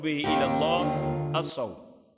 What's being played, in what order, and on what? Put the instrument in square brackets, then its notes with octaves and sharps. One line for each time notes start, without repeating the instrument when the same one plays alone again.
[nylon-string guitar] D#2 G4
[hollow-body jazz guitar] D3 D4 F4